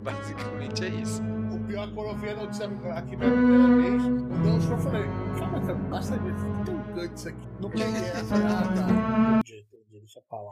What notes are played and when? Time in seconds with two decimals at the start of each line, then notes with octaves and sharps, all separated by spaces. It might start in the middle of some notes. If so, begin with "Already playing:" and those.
Already playing: A1 G#2
0.08 C#4
0.37 B3
0.65 A3
2.06 C#2 B2 G#3
3.19 B3
4.33 G#1 F#2 C#3 E3
4.89 F#3
6.02 G#3
6.60 B1 A2
7.73 A3
8.29 G#3
8.58 F#3
8.86 C#2 B2 A3